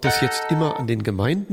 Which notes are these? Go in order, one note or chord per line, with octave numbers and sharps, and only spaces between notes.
D#4 A4 F#5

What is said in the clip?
das jetzt immer an den Gemeinden